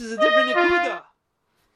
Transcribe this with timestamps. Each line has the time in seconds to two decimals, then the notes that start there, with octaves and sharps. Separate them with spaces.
0.19 D#5
0.55 F4